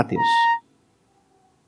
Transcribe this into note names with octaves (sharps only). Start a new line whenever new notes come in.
A#5